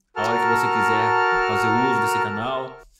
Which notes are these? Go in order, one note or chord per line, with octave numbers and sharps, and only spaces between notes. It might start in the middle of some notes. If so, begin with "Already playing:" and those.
F#4 A4 A#4 A5 F6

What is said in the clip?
a hora que você quiser fazer uso desse canal.